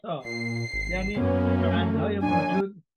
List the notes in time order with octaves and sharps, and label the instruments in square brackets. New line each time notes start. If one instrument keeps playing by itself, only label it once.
[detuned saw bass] A#2 [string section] C7
[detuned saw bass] G#1
[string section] F#2 A#3 C#4 [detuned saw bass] B3
[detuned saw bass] A3
[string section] F#2 G#5 [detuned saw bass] D4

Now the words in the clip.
ها یعنی قندهای موجود